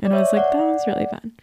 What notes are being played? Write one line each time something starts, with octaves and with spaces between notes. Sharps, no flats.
D5
C#5 E5
D5 F#5